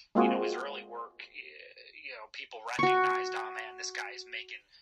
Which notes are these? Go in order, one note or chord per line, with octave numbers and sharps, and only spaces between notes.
G#3 A#3 C4 F4 F#4 G#4
F#4 C#6